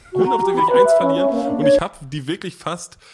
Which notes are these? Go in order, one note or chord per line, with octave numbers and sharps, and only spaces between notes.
F#4
A#5
G4
B5
B4
E5
C#4
C#4
A#3
D4
C#5